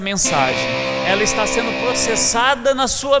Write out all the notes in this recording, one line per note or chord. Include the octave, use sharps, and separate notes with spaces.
C4 E4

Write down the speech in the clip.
mensagem, ela está sendo processada na sua